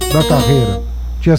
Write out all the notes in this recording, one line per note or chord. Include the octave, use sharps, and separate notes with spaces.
F#4
C#5
A#3
B3
A#3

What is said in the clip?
da carreira. Tinha